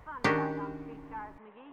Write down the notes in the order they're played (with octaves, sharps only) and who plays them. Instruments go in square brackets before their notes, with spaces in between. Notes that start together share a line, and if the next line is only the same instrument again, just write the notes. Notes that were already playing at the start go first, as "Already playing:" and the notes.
[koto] D#3 C#4 D4 F#4 G4